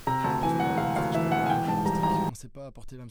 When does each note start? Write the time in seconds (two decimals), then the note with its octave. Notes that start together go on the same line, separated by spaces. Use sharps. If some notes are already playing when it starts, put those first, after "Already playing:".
0.07 C3 A#5
0.24 D2 A5
0.43 E3 G#5
0.60 E1 F#5
0.78 C3 F5
0.96 D2 F5
1.14 E3 E5
1.32 E1 F#5
1.46 G#5
1.50 E3 G5
1.68 G#2 A5
1.86 G3 A#5
2.03 G#1 A#5